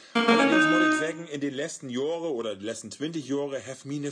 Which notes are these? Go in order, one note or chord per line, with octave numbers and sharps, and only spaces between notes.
A#3
A#3
C#4
D#4